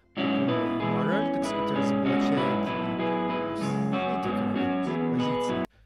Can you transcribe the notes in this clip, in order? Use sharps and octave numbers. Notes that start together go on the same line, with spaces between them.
G#2 F#3 C#4 E4
B2 B3 E4 B4
E3 G#3 E4 G#4 B4
E2 E3 C#4
G#2 G#3 E4 B4
G#2 G#3 C#4
B2 G#3 C#4 F#4
G#2 F#3 E4 B4
B2 F#3 E4 B4
F#3 B3 E4 G#4 B4
G#2 G#3 E4 B4
F#2 C#3 G#3
F#2 F#3 C#4 F#4
G#2 F#3 B3
F#3 C#4 F#4
E3 B3 G#4 B4
B2 B3 G#4 B4
F#3 B3 E4